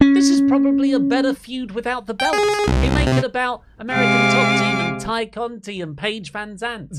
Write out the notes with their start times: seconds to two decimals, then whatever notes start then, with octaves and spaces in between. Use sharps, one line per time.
0.01 C#4
2.20 G5
2.33 G#4
2.67 C2
2.93 C2
3.07 C3
3.91 C3 G#3 F5 G#5 D6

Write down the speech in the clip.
This is probably a better feud without the belt. You make it about American Top Team and Tay Conti and Paige VanZant.